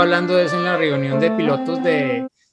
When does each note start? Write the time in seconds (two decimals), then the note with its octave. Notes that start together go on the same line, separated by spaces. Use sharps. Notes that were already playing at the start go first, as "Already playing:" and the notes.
Already playing: D4
0.42 D5
0.77 C5
1.12 A3
1.46 C4
1.81 C4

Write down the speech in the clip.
hablando de eso en la reunión de pilotos de,